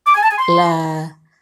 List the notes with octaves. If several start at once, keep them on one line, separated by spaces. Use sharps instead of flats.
D6
G#5
A5
G#5
C6